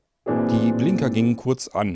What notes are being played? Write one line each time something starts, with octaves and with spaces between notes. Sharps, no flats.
A#2 E3 C4 D4 F#4 G#4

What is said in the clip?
Die Blinker gingen kurz an.